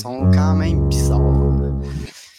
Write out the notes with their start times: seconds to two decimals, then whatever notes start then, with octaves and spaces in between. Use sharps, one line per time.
0.20 F#2
0.63 C#2